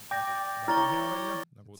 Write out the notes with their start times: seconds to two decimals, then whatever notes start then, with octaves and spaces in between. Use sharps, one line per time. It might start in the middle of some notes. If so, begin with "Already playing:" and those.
0.11 D5 G5 D6 G6 A#6
0.68 E4 C#5 D5 F6 A6 G7